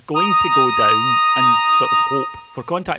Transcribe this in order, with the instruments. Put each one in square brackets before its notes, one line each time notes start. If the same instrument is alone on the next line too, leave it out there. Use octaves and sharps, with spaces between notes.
[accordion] A#5 D#6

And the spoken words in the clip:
going to go down and sort of hope for contact.